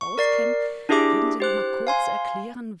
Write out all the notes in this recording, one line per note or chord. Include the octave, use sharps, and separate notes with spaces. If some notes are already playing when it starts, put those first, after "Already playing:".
C#6
A#4 D5 C7
D4 E4 G4 G#4 E5 D6
G4 C5 F#6
F5 G#5 C6